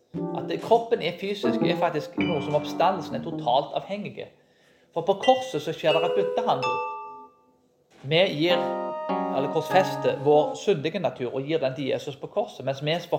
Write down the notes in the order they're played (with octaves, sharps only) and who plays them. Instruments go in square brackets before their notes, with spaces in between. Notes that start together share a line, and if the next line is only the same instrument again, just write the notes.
[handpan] E3 F3 D4 G4
[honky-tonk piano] A3 A#3 E4
E3 F3
C5
G2 D3 F#3 D7 F#7
D#2
D#3
[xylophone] B6 F7 G7
[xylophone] G#4 E7 [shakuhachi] B4
[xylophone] A5 D6
[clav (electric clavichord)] G3 C4 F4 [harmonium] D#5 A#5
[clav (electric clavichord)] F#3 G3 C#4
C#3 D4 G#4
[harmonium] C4 C#4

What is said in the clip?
At kroppen er fysisk, er faktisk noe som oppstandelsen er totalt avhengig For på korset så skjer det et byttehandel. Vi gir eller korsfester vår syndige natur og gir den til Jesus på korset, mens vi får